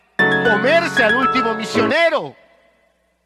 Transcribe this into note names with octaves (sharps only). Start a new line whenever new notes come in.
C#3 F#3 A3 D#4 A6
G#6
F#6
G#6
G#6
E6
E6
A2 G#3 C#4 E4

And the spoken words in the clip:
comerse al último misionero.